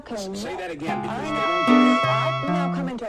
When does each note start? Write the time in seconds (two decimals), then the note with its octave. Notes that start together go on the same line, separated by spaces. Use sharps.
0.87 C#2 G#3 G5
1.29 E5 C#6
1.67 B3 D4 A#4
2.04 C3
2.47 F3